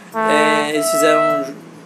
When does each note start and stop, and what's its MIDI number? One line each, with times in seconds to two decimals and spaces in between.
0.16 0.66 57
0.76 1.49 76